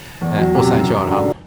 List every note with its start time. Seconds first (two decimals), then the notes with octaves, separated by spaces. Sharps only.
0.21 E2
0.38 F#3
0.55 C3
0.72 F#2
0.89 F#3
1.07 D3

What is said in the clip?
Eh, och sen kör han.